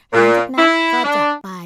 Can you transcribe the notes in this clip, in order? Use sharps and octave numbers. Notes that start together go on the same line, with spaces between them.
A#2
E4
D4